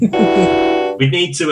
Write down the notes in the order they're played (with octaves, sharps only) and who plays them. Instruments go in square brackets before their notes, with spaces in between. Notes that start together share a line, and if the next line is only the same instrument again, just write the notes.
[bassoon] G2 [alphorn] E4 [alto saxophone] F#4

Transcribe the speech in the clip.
we need to.